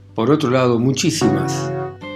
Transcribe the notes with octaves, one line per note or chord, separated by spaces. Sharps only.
C#3 E3 F#4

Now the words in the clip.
por otro lado, muchísimas